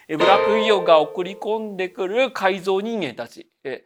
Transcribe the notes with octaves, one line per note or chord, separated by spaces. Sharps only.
A4 A#4 C5 D#5